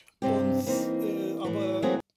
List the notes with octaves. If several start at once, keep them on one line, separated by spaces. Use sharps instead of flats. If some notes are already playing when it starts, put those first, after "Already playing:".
G2 C3 C4 G4
E3 A#3 C4 D#4
A2 E3
E3 F#3 A3 A#3 C4 G#4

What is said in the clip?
und äh, aber